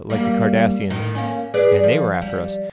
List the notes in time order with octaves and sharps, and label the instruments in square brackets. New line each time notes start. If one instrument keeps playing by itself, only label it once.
[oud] G3 A#3
A2 D#3
A#3 C#4
G#4 B4 D5
F3
G3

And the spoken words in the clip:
like the Cardassians, and they were after us.